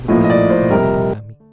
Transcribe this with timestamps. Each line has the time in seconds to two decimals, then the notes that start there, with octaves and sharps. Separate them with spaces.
0.08 A2 F3 A#3 D#5
0.24 D#5
0.30 D5
0.50 C5
0.70 F2 C3 G3 A#4